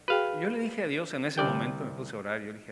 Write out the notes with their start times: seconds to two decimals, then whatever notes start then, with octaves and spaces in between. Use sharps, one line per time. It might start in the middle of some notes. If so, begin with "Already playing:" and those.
0.08 F#4 G#4 B4 F5 G5
1.38 C2 D3 G4 D5 G5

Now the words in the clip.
yo le dije a Dios en ese momento, me puse a orar, yo le dije